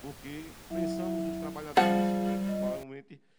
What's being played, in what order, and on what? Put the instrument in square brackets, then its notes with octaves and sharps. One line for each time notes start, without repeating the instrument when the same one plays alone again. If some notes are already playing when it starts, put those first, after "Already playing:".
[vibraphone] F#3 E4 E5
[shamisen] F3 F#5 [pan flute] G3 [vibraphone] F4 G#4 F5
[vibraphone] F4 D#5